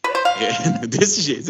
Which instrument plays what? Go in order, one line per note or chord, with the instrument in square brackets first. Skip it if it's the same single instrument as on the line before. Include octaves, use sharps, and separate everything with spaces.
[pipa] B4
C5
F5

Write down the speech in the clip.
é, desse jeito.